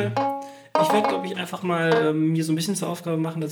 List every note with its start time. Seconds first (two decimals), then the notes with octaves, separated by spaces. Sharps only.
0.17 C#4
0.75 D#4
0.90 C#4
1.04 C#4
1.92 A#3